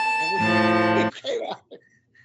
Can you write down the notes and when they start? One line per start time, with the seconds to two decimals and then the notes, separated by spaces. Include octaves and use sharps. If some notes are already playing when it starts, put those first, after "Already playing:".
Already playing: A5
0.39 A2 F3 A5